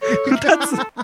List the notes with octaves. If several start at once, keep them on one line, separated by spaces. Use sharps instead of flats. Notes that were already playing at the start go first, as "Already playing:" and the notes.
A4 C#5
A#3 E5
D4 E4
A4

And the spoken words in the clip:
二つ、